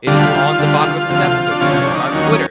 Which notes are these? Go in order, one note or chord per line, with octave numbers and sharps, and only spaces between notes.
D2 D3 G3 F4
D2 D3 G3
D2 C3 F3
D4
D2 C3 F3 C#4
D4
D#4
D4
D#2 D#3 F#3 C#4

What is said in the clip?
It is on the bottom of this episode. It is on our Twitter.